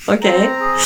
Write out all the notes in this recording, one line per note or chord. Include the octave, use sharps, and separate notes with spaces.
C4 A#5
G#4